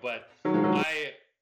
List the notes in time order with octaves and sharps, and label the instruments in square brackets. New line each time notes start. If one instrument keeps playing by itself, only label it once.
[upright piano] D#3 F#3
F3 G#3
D#3 F#3